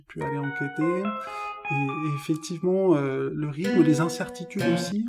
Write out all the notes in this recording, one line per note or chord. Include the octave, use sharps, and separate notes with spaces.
A#4
F#5
C5
E5
G#4
G#5
D6
B3
D#2 F3 C#4